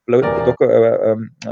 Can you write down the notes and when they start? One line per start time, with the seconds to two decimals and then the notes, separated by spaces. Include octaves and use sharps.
0.22 E1 E2 C3 E3 A#4 D5